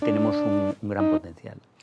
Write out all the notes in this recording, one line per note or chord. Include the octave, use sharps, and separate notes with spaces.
D4
D#4